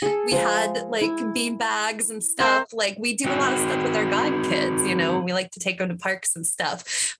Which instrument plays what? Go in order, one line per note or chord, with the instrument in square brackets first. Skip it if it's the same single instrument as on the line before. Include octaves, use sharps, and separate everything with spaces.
[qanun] G#4 A4
F3 G#3 A#5
E4
[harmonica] C4 C5 [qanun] A#4
[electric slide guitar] C4 D#4 F#4 G5